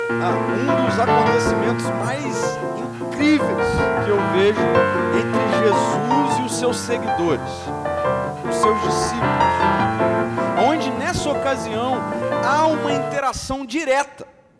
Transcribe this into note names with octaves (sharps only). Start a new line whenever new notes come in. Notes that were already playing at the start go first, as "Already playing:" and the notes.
Already playing: A#4
A#2
A3 C4 E4
A#2
G3 C4 E4
G2
D3 A3 D4 A4
A2 A#4
F3 A3 C4
A#2
G3 C4 E4
C3
F3 A3 E4
A#4
D3 C5
F3 C4 E4
A#2
F3 C4 E4
G2 D5
E3 G3 A#3 D4 C5
E2 A#4
E3 A3 C4 E4 A#4
A2
E3 G3
G2
D3 F3 A#3 E4
G2 C5
F3 A#3
A#2
A3 C4
A#2 D5
A3 C4 E4 A#5
D3
G3 D4 A#5
A2 A5
E3 A#3
G2
F3 C4 E4
F2 G5
C3 G3 C4
F2
D3 A3 D4
E2 D5
D5
C3 G3 C5
D3
F3 A#3 E4
E2 C6
D3 F3 A3
E2
C3 G3 D4
F2 A#5
E3 G3 A5
A2 G5
F3 A3 C4 E4
A#2
G3 C4 E4
A#2 F5
A3 C4
G2
D3 F3 A#3 E4
F2 E5
E3 A3
A2
E3 G3 D4
A#2 D5
C5
G3 D4 D5
A#2
G3 A#3
D3 E5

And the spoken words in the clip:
ah, um dos acontecimentos mais incríveis que eu vejo entre Jesus e os seus seguidores os seus discípulos, onde nessa ocasião há uma interação direta